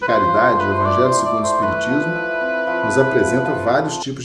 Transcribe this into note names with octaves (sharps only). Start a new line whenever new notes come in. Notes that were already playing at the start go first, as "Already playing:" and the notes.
B4
F4 C5
D4
A3 B4
C5
A3 D5
C5
E4
D5
A3
C5
A3 B4
F3
E4
C4
F3
E4
F3
F3
F3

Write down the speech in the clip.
caridade, o Evangelho segundo o Espiritismo nos apresenta vários tipos